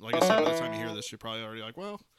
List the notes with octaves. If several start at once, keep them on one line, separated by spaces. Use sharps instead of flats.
E3
F#3
A3
D#3
E3